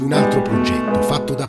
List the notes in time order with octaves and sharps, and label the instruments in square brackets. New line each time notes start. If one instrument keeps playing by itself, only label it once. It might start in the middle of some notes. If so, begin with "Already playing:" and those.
Already playing: [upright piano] B2
[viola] G3 [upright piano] G#3 B3
[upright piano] B2 [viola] A3
[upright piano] G#3 B3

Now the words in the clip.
un altro progetto, fatto da